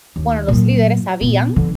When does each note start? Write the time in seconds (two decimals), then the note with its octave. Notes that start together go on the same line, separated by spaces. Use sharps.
0.16 D#2
0.48 A#2 F#3
1.21 A#2 B3
1.56 D3 E3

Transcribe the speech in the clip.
bueno, los líderes sabían